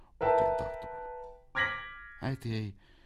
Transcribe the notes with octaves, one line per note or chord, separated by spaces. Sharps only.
A#4 B4 E5 G5 A5
D6 F6 G#6 A#6 B6 F#7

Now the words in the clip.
oikein tahtovan. Äiti ei